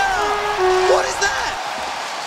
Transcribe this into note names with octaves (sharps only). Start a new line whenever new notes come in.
G#4
F#4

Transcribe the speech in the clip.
What is that?